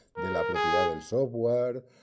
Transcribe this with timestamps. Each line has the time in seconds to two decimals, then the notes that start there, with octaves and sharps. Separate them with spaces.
0.16 A#4
0.54 G#4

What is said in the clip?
de la propiedad del software,